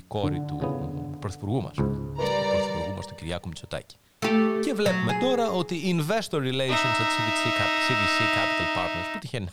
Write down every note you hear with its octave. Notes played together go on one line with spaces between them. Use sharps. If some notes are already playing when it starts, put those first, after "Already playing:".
D3
E2 C#3 B3
C#2 G#2
G3 A#4 B4 D5 A#5
A3 G4
F#3
G#4
D#4 E5